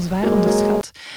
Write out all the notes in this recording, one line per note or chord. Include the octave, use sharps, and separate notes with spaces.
F#3 G#3 A#3
F#3 A#3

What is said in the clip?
zwaar onderschat.